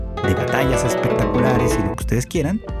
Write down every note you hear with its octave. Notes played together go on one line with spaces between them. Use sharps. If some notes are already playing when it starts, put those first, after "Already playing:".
G#4
B2 F#4
B2 G#4
F#4
B2 E4
B2 D4
F#3 E4
G#4
B2 A3
G#2 A3
G#2 B3
A3
G#2 B3
E3 A3